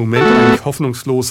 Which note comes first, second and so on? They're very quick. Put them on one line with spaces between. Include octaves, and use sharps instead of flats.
A4 F#4 A3 B3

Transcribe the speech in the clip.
Moment eigentlich hoffnungslos